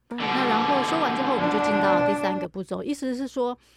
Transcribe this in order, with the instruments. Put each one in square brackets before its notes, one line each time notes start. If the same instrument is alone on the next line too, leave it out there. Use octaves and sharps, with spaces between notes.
[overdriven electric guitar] B2 D3
[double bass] D4